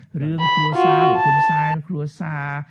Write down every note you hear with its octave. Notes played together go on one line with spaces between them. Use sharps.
B5
F4 F#4
A5